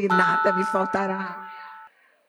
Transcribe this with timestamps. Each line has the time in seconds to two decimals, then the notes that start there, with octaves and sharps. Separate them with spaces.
0.10 A5 E6 F#6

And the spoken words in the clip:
e nada me faltará